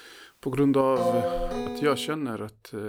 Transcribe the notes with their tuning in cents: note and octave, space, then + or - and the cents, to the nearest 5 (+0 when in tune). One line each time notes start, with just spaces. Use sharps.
F3 +0 C4 -35
B3 -20 G#4 +0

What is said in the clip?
på grund av att jag känner att